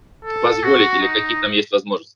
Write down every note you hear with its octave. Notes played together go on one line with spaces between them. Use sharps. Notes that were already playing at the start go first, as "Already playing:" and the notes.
A4
F#4
D#4